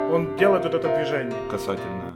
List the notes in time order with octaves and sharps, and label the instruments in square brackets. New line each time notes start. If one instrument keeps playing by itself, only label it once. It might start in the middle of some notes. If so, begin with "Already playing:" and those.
Already playing: [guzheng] C3 [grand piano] D4 G4
[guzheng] C3 [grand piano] F4 A#4
[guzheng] C3 [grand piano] F4 A#4
[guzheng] A#3
A#2